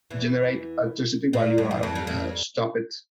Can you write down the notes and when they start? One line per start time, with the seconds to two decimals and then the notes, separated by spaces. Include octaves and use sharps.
0.10 E2 E3
1.33 A#2
1.58 G2
1.71 E2
1.83 F2
1.95 F2
2.07 F2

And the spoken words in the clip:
generate electricity while you are uh, stopped